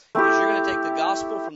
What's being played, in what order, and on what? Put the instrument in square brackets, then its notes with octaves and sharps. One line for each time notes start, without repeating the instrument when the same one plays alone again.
[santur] A3 C4 E4 G4